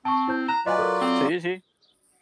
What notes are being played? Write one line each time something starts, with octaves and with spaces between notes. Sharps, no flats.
C4 A5 C#6
E4 C5 G6
A#5 F#6 E7
F#3 F4 B4 D5 D#5 G#5
A4 A#4
C4 A4